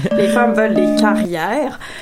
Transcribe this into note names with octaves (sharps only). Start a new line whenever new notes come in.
A3 D5
A4
A3
D4 D#5
A3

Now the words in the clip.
les femmes veulent des carrières.